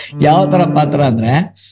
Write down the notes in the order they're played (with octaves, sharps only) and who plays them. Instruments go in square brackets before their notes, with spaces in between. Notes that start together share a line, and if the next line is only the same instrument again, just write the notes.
[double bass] D3